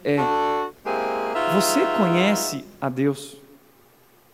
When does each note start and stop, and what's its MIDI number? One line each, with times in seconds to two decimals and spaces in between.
0.17 0.64 62
0.17 0.64 66
0.17 0.64 69
0.86 1.31 56
0.86 1.31 58
0.86 1.31 60
0.86 1.31 64
0.86 1.31 67
0.86 1.31 68
1.34 2.57 63
1.34 2.57 65
1.34 2.57 66
1.34 2.57 68
1.34 2.57 71
1.34 2.57 76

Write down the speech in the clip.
é: você conhece a Deus?